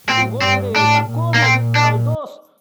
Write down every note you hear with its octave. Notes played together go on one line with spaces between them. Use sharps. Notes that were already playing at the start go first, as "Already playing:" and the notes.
A2 C4
G2 C4
A2 D4
A#2
A#3
C4
D4